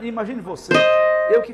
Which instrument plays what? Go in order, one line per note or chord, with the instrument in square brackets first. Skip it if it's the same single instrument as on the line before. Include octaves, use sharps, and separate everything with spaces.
[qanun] C5 D#5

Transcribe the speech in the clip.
imagine você, eu que